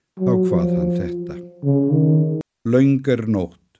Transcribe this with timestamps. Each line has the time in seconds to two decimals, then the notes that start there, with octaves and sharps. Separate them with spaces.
0.19 F#3
0.48 F3
1.64 C#3
1.91 D#3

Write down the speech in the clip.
þá hvað hann þetta. Laung er nótt,